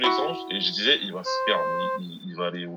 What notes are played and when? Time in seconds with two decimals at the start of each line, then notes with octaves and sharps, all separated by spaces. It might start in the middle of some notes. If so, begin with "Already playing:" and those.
0.04 E4 F#4
1.26 C5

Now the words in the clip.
les sens, et je disais, il va se perdre, il, il- il va aller au